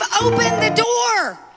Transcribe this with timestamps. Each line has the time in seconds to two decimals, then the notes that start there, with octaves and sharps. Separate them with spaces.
0.20 A2 A#4
0.32 G5
0.39 F3
0.45 F5
0.58 D3 D#5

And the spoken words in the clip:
opened the door